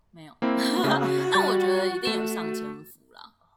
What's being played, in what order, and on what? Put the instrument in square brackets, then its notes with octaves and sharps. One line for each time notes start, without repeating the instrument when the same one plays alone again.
[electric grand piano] A#3 C4 E4
[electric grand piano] C#3 [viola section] F#4
[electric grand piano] G3 A6
A3 E7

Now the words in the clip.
没有，但我觉得一定有上千幅啦。